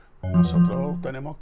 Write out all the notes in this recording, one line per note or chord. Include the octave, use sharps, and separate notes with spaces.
F#2
F3
E2
F3